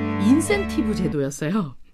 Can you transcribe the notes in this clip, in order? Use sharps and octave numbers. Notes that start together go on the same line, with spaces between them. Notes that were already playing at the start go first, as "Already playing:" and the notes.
Already playing: G2 D3 A3
D2 D3 A3 E5